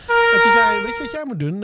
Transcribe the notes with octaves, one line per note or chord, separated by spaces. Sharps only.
A#4